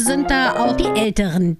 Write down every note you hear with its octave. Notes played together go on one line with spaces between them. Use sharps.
F3 G#5
F5
F4
D#5
D#5
C3 D5
G#4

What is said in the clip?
sind da auch die Älteren,